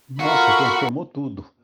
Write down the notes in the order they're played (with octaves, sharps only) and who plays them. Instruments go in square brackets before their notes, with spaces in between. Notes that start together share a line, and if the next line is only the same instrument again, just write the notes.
[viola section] F4 A4 A#4 [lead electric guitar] F#4 [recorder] F5 [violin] B5 C#6